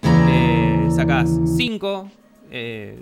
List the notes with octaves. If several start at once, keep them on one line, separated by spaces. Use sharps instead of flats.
D#2 C#3 E3 D5 A#5